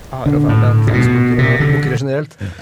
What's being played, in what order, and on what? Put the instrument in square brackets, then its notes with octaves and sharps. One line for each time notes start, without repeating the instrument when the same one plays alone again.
[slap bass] D3
A2
C3
B2
C3
D3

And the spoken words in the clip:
Are og Fabian, knepsbooker og bookere generelt.